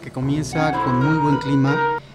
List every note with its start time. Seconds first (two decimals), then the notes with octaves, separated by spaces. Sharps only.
0.22 B1 E2
0.53 C#4 F#5
0.73 D3 E4 C5
1.01 D#4 A#4
1.32 B4
1.67 D#4 A#4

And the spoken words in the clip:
que comienza con muy buen clima